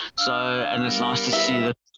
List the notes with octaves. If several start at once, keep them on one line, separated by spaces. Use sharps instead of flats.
D4 F5 E6 F6
G3 B3 A#4
E4 G4 B4 E5 B6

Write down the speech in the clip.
So and it's nice to see that